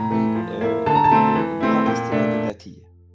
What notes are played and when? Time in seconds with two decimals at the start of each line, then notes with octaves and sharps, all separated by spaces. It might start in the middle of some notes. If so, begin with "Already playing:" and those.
Already playing: A2 A#5
0.11 E3 A3
0.35 F3
0.61 A#3 E4
0.86 D3 A5
0.95 A#5
1.04 A5
1.11 A3 C4
1.36 E3
1.60 A3 C4 E4
1.86 A#2 G5
2.11 A3 D4